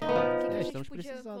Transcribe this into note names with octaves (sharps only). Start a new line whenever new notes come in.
D#4
B3
F3